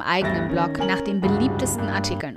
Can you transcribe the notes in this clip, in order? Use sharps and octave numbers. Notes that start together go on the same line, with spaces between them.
G1 D2 G3 E5 A6 A#6
D#3 C#4
C#4 A#4 G#5 F#7
D1 C#2 G2 G3 F#4 G#4
G2 A#3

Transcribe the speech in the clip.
eigenen Blog nach den beliebtesten Artikeln